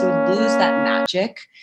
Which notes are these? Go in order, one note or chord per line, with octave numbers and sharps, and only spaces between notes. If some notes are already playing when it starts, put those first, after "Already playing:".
Already playing: A#3 C#4
A#3 C#4